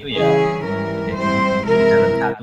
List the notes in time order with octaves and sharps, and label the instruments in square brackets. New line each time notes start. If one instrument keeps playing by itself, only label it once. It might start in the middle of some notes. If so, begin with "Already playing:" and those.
[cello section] C#3 E3 G3 C#4 E4 G#4
G#2 E3 G3 A#4
G#2 G3 C4 E4 C5
C3 F3 G#3 E4 A#4